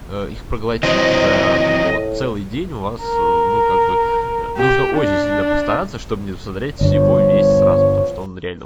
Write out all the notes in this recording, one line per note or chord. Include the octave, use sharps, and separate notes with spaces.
E3 F#3 C4 C5 D#5
A2
A#4
G4
D4
G1 G2 F3 B3 C#5